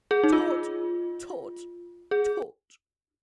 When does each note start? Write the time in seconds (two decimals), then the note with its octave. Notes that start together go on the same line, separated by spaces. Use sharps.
0.11 G#4
0.24 D#4
0.33 F4
2.11 G#4